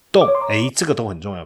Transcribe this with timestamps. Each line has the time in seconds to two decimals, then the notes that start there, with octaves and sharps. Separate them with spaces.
0.21 D6
0.28 C#5
0.35 C6
0.41 A#5